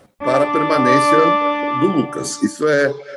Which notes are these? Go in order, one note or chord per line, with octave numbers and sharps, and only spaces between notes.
D4 D5